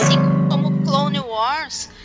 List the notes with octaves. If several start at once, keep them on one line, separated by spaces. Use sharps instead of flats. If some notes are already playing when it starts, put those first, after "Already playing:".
D3 F3 G3 B3 C#5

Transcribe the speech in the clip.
Assim como Clone Wars